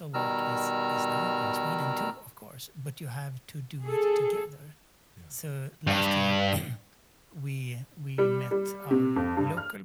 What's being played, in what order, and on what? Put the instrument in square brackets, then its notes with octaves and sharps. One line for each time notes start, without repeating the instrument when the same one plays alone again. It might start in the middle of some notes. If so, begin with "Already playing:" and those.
[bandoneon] B2 D#3 G3 A#5 E6 F6
[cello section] G#4 A4
[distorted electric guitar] G2
[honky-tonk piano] G3
G3
C3
F2
G2
F6